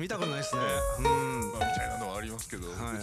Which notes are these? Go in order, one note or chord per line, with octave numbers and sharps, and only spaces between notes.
D#5
C#5
A#4
F#5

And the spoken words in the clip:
見たことないですね。うん。まあみたいなのはありますけど、はい。